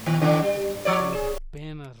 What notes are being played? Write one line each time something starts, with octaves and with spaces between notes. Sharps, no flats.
D#3
D3 D#3 D4
G3
F3 C#5 D5
G#4